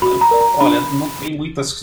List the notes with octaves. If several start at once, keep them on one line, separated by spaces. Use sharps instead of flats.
F#4 B5
A#5
A#4 D5
A#5
D4 B5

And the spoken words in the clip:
Né? Olha, não tem muitas.